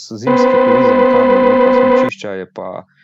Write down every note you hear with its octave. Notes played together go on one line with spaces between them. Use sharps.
B3 B4 C5